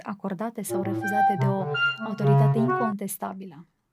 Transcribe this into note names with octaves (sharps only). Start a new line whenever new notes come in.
A#2
A2
G5
C3
D3
F6
A3
C#3
C3
F#4